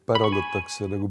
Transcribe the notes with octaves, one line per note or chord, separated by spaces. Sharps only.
B5
C#6
G#5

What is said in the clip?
pärandatakse nagu